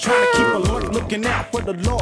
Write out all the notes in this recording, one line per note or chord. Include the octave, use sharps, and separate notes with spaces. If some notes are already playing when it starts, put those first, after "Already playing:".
B4
A#4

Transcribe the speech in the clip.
Trying to keep alert, looking out for the law.